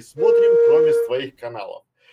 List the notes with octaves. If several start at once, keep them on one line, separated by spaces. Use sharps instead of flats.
A#4